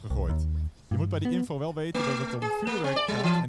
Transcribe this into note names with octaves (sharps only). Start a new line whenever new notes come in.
C2
D#2
G2
B3
A3
G#4
A#3
C4
D5
G3
E3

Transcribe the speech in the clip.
gegooid. Je moet bij die info wel weten dat het om vuurwerk gaat en